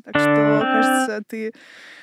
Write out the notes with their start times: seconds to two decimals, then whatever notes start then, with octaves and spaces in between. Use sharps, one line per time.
0.15 D3 D4
0.61 C4